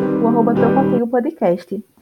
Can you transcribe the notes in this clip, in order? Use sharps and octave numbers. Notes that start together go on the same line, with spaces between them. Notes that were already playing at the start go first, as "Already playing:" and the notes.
Already playing: D#3 G3 C4 G4 B4
D#3 G3 C4 G4 B4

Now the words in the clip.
o arroba Tô Contigo Podcast.